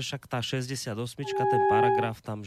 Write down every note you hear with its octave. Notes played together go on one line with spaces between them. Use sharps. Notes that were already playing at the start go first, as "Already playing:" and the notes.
G4 G#5